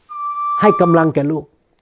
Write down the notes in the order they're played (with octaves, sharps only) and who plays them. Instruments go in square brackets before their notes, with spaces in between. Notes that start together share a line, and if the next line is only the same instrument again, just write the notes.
[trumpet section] D6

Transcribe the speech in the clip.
ให้กำลังแก่ลูก